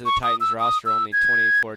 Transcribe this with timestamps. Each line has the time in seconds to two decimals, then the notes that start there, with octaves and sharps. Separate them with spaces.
0.05 C#6
0.23 D#6
0.40 E6
0.59 D#6
0.86 E6
1.13 G#6